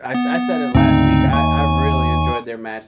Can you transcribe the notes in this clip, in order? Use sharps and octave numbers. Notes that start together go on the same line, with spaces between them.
B3
D2 G#2 C#3 C4 D#4
D#2 G#5 C#6